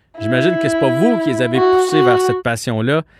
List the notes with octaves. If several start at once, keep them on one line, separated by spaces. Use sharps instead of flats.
E4
F#4
F#4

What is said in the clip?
J'imagine que c'est pas vous qui les avez poussés vers cette passion-là.